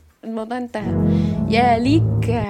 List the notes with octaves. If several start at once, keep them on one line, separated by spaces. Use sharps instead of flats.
F#1 B2 E3 G#3 A#3
C2 F#2 A3
A1 D#2 A#2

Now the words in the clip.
الموضوع انتهى. يا ليك